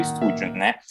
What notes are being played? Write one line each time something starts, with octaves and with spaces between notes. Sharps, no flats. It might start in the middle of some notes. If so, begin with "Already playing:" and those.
Already playing: D#3 A#3 F#5
A#3 E5